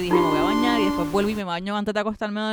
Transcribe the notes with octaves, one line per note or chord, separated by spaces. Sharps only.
D4 D#4 F4 G4 C6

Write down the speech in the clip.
dije me voy a bañar y después vuelvo y me baño antes de acostarme a